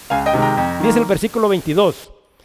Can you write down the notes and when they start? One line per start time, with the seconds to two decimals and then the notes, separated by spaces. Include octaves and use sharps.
0.10 C#2 F5 G#5
0.26 D#5 G5
0.33 C3 D#3 G#3
0.42 G5 A#5
0.57 F2
0.80 D#3 A#3